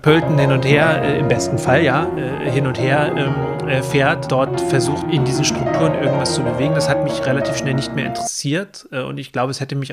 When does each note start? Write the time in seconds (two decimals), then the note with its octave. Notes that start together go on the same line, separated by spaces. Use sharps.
0.06 F2 G#4
0.22 C#3 C5
0.38 F2 C5
0.55 C#3
0.70 C#2 C#5
0.81 D#5
0.86 C#3 F5
1.02 C#2 A#4
1.18 C#3 F4
1.34 F#2
1.50 D#3
1.66 F#2 F#4
1.73 F4
1.82 D#3
1.88 F4
1.98 F2 F#4
2.14 D#3
2.30 F2 G#4
2.42 A#4
2.46 D#3 C5
2.62 F2
2.78 C3 D#3 C5
2.94 F2 G#4
3.01 F#4
3.09 C3 D#3 G#4
3.26 D#2 A#4
3.42 C#3 G#4
3.58 D#2 F#4
3.73 C#3
3.89 D#2
4.05 C#3
4.22 D#2
4.38 C#3
4.46 F#4
4.54 F2 F4
4.70 D#3
4.85 F2
5.01 D#3
5.17 C#2 F#4
5.34 C3 D#3
5.50 C#2
5.59 F5
5.66 C3 D#3 D#5
5.74 C#5
5.81 F2 C5
5.98 D#3
6.07 C5
6.13 F2 A#4
6.29 D#3
6.46 D#2 C5
6.62 D#3 C#5
6.78 D#2
6.94 D#3
7.09 C2 C#5
7.25 A#2
7.41 C2 D#5
7.57 A#2
7.73 C2
7.90 A#2
8.05 F5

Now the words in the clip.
Pölten hin und her, äh, im besten Fall, ja, äh, hin und her ähm, äh, fährt, dort versucht, in diesen Strukturen irgendwas zu bewegen. Das hat mich relativ schnell nicht mehr interessiert äh, und ich glaube, es hätte mich